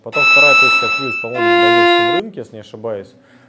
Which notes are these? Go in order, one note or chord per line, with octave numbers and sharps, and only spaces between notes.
E6
F4